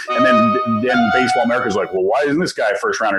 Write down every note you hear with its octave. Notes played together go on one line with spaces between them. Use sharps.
F#4 D#5
F#5
F5
F#5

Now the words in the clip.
And then, then Baseball America's like, well, why isn't this guy first rounder?